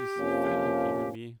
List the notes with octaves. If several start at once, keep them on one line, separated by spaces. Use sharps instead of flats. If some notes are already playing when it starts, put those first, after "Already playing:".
Already playing: G4
F2 C3 F3 A#3 C#4